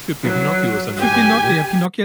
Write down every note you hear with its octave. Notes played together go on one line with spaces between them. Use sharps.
F#3
G4 G#5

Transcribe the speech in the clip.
für Pinocchio ist er noch Für Pinocchio, ne? ja. Pinocchio